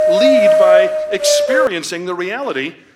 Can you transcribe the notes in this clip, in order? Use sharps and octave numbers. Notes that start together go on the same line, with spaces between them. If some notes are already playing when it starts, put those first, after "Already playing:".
Already playing: D#5
D5
C5